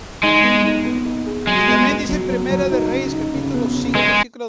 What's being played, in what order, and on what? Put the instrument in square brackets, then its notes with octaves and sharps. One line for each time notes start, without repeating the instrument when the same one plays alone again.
[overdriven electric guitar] G#3 [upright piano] D#4
[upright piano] B3
D#4
B3
D#4
G#4
[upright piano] F#3 [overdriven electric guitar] G#3
[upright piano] B3
B3
F#3
F#3
F#3
D#4
C#3
D#4
C#3
B3
C#3
[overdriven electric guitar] G#3 [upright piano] B4